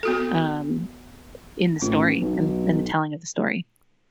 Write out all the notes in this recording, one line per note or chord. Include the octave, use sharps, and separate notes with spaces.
B3 F#4 A4
A1 F4
B1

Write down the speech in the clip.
um, in the story and, and the telling of the story.